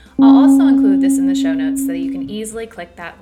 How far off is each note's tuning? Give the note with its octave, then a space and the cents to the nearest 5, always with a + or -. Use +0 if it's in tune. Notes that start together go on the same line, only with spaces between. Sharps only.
C#4 -30